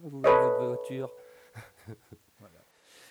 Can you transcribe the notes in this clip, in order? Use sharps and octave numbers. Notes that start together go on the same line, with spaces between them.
A4 B4 C#5 D#5